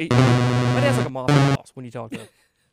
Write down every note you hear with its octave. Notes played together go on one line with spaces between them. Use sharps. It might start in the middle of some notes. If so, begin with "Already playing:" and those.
B2
C3
B2
D3
C#3